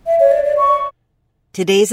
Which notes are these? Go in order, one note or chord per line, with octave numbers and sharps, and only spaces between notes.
E5
C#5
D5
D5
C#6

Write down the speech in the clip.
Today's